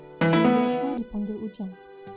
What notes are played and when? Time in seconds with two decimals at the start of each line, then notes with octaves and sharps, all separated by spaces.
0.21 E3
0.33 E4
0.45 B3